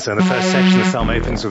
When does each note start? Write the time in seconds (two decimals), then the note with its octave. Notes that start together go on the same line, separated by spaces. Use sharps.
0.19 F#3
1.00 E1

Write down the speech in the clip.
so in the first section, the psalm opens with